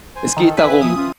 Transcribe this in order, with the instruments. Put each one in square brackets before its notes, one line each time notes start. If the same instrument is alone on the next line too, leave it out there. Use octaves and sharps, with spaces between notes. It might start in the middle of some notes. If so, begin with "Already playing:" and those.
[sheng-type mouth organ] C5 G#5
[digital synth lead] D#3 [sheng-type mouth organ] A4
[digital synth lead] B4 [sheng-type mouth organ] E5 G#5
[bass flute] F3 [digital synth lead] D#6
[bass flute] C#4 [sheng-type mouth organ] F4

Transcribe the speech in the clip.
Es geht darum,